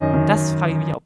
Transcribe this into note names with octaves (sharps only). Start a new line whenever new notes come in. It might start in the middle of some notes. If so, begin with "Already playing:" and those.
Already playing: F#2 D#3 D#5
F#2 D#3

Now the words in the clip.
Das frage ich mich auch.